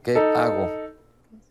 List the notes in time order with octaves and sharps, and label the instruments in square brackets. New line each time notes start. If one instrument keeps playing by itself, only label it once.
[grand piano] D#4 A4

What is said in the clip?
¿Qué hago?